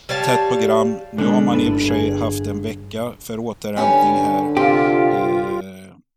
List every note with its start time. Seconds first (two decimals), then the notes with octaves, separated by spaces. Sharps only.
0.09 G3 C#5 F5 A5
1.18 D3 G#3 C#4 D4
1.53 G1 G2 E4 A4 B4
1.88 G#4
3.77 D3 G3 C#4 B4
4.57 C3 F4 G4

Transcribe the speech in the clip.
Tätt program. Nu har man i och för sig haft en vecka för återhämtning här. Eh,